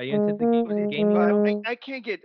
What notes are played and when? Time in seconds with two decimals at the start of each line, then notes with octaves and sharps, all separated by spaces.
0.12 G#3
0.41 A#3
0.69 G#3
0.97 G#3